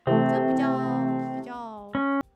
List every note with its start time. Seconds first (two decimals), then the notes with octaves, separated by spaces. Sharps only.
0.07 C3 E3 A3 C4
1.95 C#4